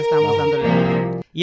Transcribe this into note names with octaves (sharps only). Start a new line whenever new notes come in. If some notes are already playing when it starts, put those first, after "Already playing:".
Already playing: A#4
C2 A#2 F3 A#3